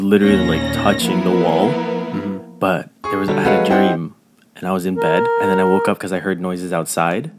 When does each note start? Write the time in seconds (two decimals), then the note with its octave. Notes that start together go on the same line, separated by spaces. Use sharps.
0.21 D#2 A#2 C#4 A#6
1.01 F3 A#3 B3 E4 A#4 B4
3.04 G#4 C#6
3.28 D3 F#3 G3 A4
3.45 F#3 G#3 A4 B4 F5 F#5
3.70 C4 D#4 E4 G4 C5 F#5
4.96 A#4